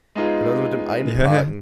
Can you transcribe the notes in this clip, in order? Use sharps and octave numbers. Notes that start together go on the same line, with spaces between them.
G#3 B3 D#4 F4 G#4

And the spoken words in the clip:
Genauso mit dem Ja, Einparken.